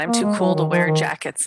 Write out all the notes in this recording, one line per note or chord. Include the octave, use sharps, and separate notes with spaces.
A#3
G#3
F#3
D#3
F3
D#3